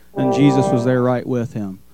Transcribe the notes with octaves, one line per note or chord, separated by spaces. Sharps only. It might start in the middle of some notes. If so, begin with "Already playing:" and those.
C2 G3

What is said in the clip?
and Jesus was there right with him.